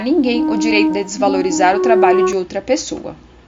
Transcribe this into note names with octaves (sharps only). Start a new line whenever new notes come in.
C#4
D#4
C4
C#4
D#4
F#4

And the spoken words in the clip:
ninguém o direito de desvalorizar o trabalho de outra pessoa.